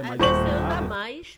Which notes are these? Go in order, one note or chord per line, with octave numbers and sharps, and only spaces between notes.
D#1 C5 C#6 F#7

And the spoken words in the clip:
é Às mais vezes iluminada. Você anda mais